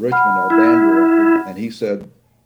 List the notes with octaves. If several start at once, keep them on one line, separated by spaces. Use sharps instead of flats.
F#5 B5 F6
E4